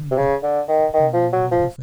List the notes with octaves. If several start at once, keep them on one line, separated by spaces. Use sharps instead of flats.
C3
C#3
D3
D#3
D#3
F3
F#3
F3